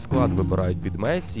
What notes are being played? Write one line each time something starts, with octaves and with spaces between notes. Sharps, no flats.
F#1 E3 C#4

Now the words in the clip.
склад вибирають під Месі